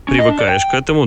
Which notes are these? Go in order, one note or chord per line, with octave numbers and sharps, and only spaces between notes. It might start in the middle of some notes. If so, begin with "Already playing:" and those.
C#4
D#5
D4
D5
G5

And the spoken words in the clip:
привыкаешь к этому,